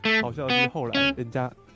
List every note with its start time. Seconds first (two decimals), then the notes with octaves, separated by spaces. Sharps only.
0.05 A3
0.50 B3
0.95 C#4